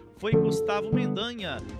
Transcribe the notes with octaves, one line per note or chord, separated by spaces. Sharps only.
D3 F3 A3 C#4 A4
D3 G3 B3